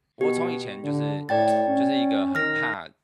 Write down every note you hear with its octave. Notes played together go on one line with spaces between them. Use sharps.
B2 G4
D3
A2 D5 G5 A6
C#4
D#3 F6 A#6